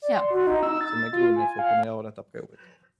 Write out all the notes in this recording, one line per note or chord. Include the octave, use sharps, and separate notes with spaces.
D5
C6
F#4
D#4
E6
A6
F4
G#5
F5